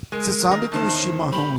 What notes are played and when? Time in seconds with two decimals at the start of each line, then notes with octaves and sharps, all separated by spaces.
0.12 G#3 A#4
0.51 D#3 A#4
0.72 E2 D#3 C5 A5
0.96 C#5
1.33 G4 B5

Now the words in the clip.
Você sabe que o chimarrão